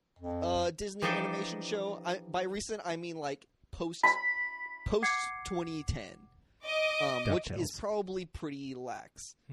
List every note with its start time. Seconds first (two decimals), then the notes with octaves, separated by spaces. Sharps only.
0.19 F2
1.02 E3 F3 D4 D#4 G4 A4
4.03 B5
5.02 F#5 D6 G#6 C7 C#7
6.62 D#5 D6